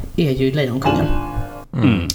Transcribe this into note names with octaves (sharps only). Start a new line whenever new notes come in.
G#1 D4 F4 G#5 E7 F#7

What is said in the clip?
är ju Lejonkungen. Mm.